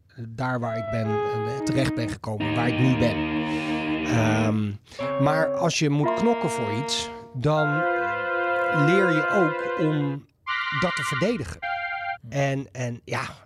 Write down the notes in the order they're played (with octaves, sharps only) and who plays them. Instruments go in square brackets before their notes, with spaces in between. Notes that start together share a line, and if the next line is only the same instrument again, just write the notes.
[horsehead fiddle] E5
G#4
D#4
[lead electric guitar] D#2 D#4
[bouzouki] C#3 C4 C#5
[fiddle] A#3 [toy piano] F4 E5 C6
[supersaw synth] F4 B4 C5 [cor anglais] F5
[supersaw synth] C6 D6 F6 F#6 A#6 B6
F5 G5 C7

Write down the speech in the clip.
daar waar ik ben, eh, terecht ben gekomen, waar ik nu ben. Um, maar als je moet knokken voor iets, dan eh, leer je ook om dat te verdedigen. En, en ja,